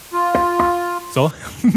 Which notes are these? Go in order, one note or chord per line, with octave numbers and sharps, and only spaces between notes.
F4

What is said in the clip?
So,